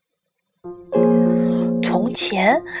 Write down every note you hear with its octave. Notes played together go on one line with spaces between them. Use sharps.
F3 A#3 G#4 C5 C#5